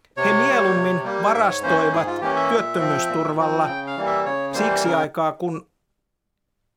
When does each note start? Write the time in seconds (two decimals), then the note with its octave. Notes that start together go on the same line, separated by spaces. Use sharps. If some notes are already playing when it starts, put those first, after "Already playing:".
0.17 C3 C#5
0.47 G3 A#3
0.76 C3
1.04 G3 A#3
1.34 G#2 E5
1.49 C#5
1.63 E3 A#3 C#4 C5
1.78 C5
1.92 G#2 G#4
2.07 F4
2.21 E3 A#3 C#4 G4
2.36 E5
2.51 A#2
2.80 F3 C4
3.08 A#2
3.39 F3 C4
3.66 C#3 G5
3.87 F5
3.97 E3 G3 A#3
4.06 E5
4.25 C#3 C#5
4.54 E3 G3 A#3 C5
4.84 C#3 A#4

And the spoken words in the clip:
he mieluummin varastoivat työttömyysturvalla siksi aikaa, kun